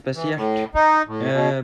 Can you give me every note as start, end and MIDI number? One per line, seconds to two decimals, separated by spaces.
0.15 0.30 52
0.36 0.64 45
0.75 1.02 63
1.07 1.28 45
1.32 1.49 47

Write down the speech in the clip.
spesielt eh,